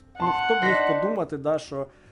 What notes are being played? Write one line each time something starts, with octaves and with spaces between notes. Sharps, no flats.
F#5 A5 C6
D4 D#4 C5 A#6 B6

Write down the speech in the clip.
ну, хто б міг подумати, да, що